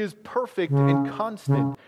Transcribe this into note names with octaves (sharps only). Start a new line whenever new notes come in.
C#3
C#3